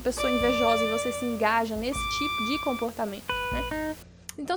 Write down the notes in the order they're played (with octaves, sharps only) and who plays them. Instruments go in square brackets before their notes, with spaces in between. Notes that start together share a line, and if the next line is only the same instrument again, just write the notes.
[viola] D5
D6
[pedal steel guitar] B4
D#4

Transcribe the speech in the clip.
pessoa invejosa e você se engaja nesse tipo de comportamento, né? Então,